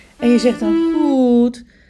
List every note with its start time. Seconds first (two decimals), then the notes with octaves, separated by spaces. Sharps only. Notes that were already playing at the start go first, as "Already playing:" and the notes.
0.20 D4
0.62 E4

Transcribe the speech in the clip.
En je zegt dan goed.